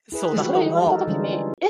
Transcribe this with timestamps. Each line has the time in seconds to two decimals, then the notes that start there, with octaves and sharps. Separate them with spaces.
0.12 E4 G#4 B4
0.35 E3 F3 G3 G#3 F#4 G4
0.86 D#4 A4 A#4
1.07 D3 E3 G3 G#3 C#4 F4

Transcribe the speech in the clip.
そうだそれ言われた時に、え？